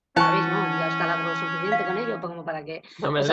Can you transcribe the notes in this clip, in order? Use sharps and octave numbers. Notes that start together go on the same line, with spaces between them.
E3 C#4 C5 F#5 G#5 A5 C#6
F5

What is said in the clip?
sabéis, ¿no? Ya os taladro lo suficiente con ello como para que